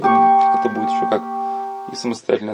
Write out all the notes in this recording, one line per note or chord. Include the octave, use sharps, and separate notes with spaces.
A#3 G4 C#6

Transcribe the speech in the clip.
и это будет еще как и самостоятельный